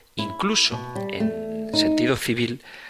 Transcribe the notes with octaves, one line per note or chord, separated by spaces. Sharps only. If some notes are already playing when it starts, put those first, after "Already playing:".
E4
B2
G3
A3
D#4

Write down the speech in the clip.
incluso en sentido civil,